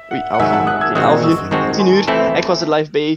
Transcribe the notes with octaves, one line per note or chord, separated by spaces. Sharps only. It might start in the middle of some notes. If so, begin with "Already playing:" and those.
Already playing: E5
F#5
F#5
G#2 D#3 F#3 E5 G#5
F#5 A5
D#6 F#6
E6 G#6
D#3 G#3 C4 F#4 D#6 F#6
C#6 E6
D#3 G#3 C4 F#4 A5 C#6
G#5 C6
A5
E3 A3 C4 E4 A4 E5 G#5